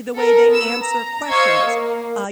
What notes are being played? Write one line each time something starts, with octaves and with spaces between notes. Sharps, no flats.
A4 A#4
B3 E6
A#5
C5 D#5 F5 C#6 E6 G#6
A#3